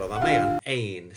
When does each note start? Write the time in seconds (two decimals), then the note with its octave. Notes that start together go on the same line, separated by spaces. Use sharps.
0.16 F#5
0.21 D#2 D3 F4 F5